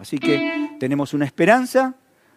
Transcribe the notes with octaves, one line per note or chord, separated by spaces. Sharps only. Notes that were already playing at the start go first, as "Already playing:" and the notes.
C4 E4
D4
D4